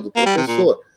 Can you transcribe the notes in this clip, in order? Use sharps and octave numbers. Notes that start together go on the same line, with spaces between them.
A#3
G3
C3
A#2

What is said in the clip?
do professor.